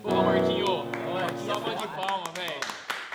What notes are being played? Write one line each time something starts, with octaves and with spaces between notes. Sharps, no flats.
F#2 B2 E3 F#3
A#2 C#3